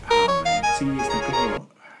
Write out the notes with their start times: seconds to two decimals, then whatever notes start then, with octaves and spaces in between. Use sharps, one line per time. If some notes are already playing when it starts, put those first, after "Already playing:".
0.11 A#4
0.28 A#4 C#5 D#5
0.45 F5
0.63 G#4 C#5 G#5
0.98 F4 A#4 G#5
1.10 A#5
1.22 G#5
1.33 A#5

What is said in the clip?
Oh, man. Sí, está como,